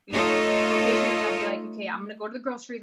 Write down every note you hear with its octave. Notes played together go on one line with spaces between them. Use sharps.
A3 D#4 F4 A4 C#5 D#5